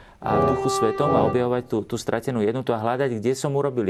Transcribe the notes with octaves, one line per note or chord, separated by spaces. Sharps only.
E2 C#3 E3 G4
F#2 C#3 E3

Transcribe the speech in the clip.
a v duchu svetom a objavovať tú, tú stratenú jednotu a hľadať, kde som urobil